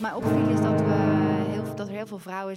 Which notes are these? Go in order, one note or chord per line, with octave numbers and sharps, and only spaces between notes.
G#2 C3 D#3 G#3 A3